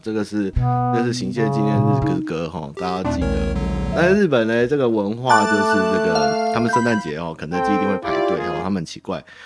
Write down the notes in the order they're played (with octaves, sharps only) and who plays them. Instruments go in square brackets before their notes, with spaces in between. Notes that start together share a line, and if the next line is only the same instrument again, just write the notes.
[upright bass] B2 [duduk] B3
[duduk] C#3
[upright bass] A#2
D#4
[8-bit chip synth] G4
[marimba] D#2 C4 D5 [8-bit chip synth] A#2 A3 [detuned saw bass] D4
[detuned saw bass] A#1 [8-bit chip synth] D#3 A#4 C#5 [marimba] G#3
[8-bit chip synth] D3 F#3
[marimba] E5
[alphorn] A3 [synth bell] A5 D6 F#6
[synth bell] F5
B5 G6
[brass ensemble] C4 A4 G5
E4 F4 G4 D5
F3 G#3 A#3 F4 G#4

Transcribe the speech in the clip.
这个是这是行宪纪念日之歌哈，大家记得。那日本呢，这个文化就是这个他们圣诞节哦，肯德基一定会排队哈，他们很奇怪，